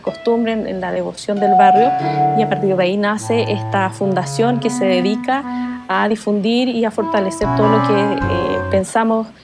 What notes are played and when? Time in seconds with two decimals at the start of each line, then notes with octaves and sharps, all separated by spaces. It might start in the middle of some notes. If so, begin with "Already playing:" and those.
0.07 E5
1.36 F#5
1.75 C#3 B4 C#5 D5
1.99 D3 F#3 E4 A#4
3.15 A2
3.98 C#3
4.61 B3
5.41 B3
6.99 E4
7.42 B2 C#4 E4 F#4
7.61 C4 D5 B5
7.93 C5
8.21 F#2 F#3 D#4 C5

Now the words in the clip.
costumbres, en, en la devoción del barrio, y a partir de ahí nace esta fundación que se dedica a difundir y a fortalecer todo lo que eh, pensamos